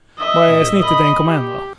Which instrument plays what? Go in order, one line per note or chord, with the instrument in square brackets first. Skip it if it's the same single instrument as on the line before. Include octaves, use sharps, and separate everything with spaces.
[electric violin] D#5 E5
D#5 B5
G4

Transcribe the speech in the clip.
Vad är snittet? ju- 1,1 va?